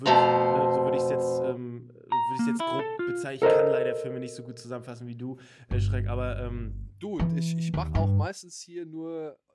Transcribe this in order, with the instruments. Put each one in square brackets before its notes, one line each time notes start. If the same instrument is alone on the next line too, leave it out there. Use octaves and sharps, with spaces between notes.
[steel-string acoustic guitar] F2 B2 A3 C5 F5 A#5
[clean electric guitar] A#5
A#3
E4
A4
F4
[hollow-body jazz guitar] A4 A#4 C5 D#5
[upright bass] G1
E3
D#2
G2